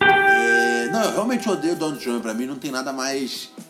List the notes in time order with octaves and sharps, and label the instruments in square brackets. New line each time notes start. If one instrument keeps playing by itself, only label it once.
[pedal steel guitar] G4 G5